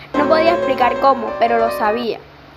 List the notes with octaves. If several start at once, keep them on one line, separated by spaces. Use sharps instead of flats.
A2 F#3 A3 C4 D#4 C5
C#5
C5
C#5
C5
C#5
C5
C#5
C5
C#5
C5
D5
D5
D5
D#5
D#5